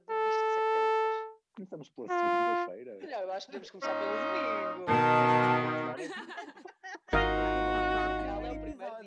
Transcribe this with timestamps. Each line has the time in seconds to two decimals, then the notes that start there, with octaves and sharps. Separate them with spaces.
0.11 A4
2.10 F4
3.83 A#2 C#4 D#4
4.88 B2 D#3 A5
7.13 G#1 D#4 F4 F#4 A#4 D#5 F5